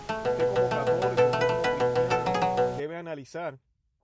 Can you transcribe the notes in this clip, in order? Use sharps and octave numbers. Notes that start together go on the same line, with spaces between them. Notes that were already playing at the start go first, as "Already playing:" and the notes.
Already playing: G#4
A3
B2
B2
B2
A3
B2
B2
B2 A4
A3
B4
A3
B2 B4
B2
B2
B2 A4
F#3
G#4
F#3
B2